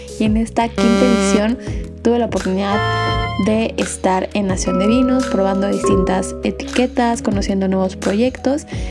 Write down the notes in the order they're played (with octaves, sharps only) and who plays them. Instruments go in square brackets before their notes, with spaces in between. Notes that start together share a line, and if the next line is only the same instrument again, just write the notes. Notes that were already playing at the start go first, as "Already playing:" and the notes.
[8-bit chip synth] G3
[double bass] A1 [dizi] A4 [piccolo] F5 [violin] C6
[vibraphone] B3 C#5 E6
[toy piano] G4